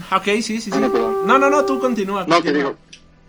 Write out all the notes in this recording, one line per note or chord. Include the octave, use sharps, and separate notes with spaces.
G4